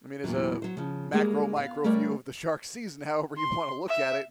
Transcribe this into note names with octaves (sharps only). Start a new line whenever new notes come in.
E2 A#2 C#3 E3 F#3
F#3 C5
C#3 F3
G3 G#3 A#3 G#4 C5
B3 F5
G3 A3 A#4 C#5 D5
C6
E5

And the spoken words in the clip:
I mean, as a macro micro view of the Sharks season, however you want to look at it.